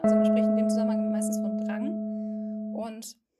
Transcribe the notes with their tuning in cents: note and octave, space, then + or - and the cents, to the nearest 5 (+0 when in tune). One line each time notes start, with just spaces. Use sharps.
G#3 +40 E5 +0